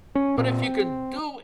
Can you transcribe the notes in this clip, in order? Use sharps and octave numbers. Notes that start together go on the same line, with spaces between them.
C#4
A#2 C4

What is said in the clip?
But if you can do